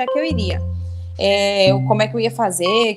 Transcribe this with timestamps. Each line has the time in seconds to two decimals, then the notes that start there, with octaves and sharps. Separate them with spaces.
0.08 C5
0.31 F2
1.31 C7
1.67 C3
2.66 C#6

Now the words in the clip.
é que eu iria, é, como é que eu ia fazer,